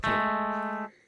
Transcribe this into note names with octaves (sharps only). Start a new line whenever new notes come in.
G#3 A3